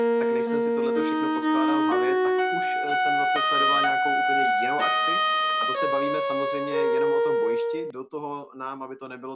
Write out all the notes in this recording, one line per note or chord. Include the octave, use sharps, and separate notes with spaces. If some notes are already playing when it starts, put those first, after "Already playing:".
Already playing: A#3
A#3
D#4
D#4
F#4
F#5
F#5
D#5
F#5
D#5
C#5
A#4